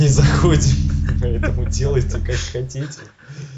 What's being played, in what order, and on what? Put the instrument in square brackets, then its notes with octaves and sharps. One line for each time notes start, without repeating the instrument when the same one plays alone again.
[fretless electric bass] E1 C#2 D3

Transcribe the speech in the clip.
не заходим, поэтому делайте как хотите.